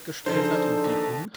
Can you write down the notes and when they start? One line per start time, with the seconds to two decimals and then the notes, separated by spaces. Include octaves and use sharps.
0.26 C#3 F3 D4 D#4 A4 C5
0.84 D#2